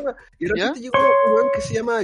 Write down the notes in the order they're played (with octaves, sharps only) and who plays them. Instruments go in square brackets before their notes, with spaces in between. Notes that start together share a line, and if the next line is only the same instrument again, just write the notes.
[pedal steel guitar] C#5 C6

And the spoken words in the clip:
weá. Y de ¿Ya? repente llegó un weón que se llama